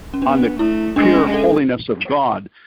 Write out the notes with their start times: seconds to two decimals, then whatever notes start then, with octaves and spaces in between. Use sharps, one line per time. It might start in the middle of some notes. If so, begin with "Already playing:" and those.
0.14 C#4
0.22 B3 D4
0.59 A3 E4
0.96 G#3 D4
1.15 C#4
1.34 A4